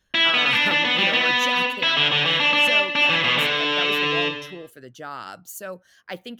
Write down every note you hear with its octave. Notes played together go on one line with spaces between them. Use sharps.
E4
B3
B3
D4
D4
B3
G3
B3
E4
D3
D3
E3
D4
D4
D4
D4
E3
B2
D3